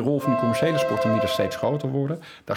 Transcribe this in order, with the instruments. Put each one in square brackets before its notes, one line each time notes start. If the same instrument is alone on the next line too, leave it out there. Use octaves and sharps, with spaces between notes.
[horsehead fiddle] C5 E5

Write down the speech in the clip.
rol van die commerciële sportaanbieders steeds groter worden. Daar